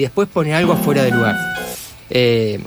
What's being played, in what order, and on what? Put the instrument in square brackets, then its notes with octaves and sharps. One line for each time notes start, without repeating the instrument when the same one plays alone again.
[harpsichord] D#2 F3 C#6 [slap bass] G#3 B3
[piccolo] F#5
[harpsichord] B1 C5 G#5